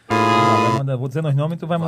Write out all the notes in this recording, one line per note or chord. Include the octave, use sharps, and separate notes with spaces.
A2 A#3 D#4 F4 G#4 B5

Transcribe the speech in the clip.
Vamos lá, vai mandando, vou dizendo os nomes e tu vai, Vai.